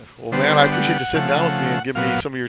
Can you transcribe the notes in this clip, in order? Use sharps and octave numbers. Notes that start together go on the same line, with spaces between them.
D3 G3 B3 C5
F#5
C#3 F3 A3
A#2 F#3 B3 F5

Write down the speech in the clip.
Well, man, I appreciate you sitting down with me and giving me some of your